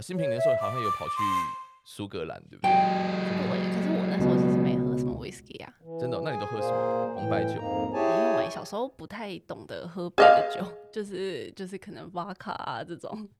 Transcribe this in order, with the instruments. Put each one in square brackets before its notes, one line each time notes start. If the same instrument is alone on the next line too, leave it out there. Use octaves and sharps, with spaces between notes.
[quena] C#5
E5
D6
D6
C6
[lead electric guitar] F#3 G#3 [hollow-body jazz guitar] G5
[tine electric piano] C#2 B2
[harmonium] E3
G#4 G#5
A#2 A#3 G#4 C5
A2 E3 G5
F2 G#2 A#3 D#4 A#5
E4 G4 G#4 C#5 G#5 A5
[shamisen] G#4 D#5 F5